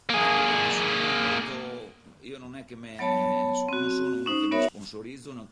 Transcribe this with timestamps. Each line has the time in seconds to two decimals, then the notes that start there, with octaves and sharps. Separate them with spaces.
0.09 A#3 G#4
2.99 F#3 B3 C#5 A5 B5
3.69 C4 F#4
4.26 C#4 D#4 C5
4.52 B3 F#4 A#4 C#5 E5 B5